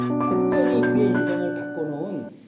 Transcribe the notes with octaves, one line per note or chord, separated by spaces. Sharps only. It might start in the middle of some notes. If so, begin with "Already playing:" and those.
Already playing: B2 D6
D4
D6
F#3
D4 A6
B2
G6
B2
D4 F#6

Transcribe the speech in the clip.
완전히 그의 인생을 바꿔놓은